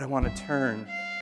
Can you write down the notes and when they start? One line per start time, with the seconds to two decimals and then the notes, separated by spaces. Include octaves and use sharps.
0.22 G3 E5
0.86 F5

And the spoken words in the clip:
I want to turn